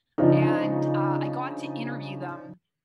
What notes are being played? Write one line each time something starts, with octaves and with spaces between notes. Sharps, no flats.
C#3 F3 D4 D#4